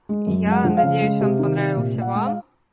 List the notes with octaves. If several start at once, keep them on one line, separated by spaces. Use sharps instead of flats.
G#3
F#2
G#3
F#5
F3
F5
C#3
G#3
C3
D#3
C3
A#2
A#2
F#5
G#3
F5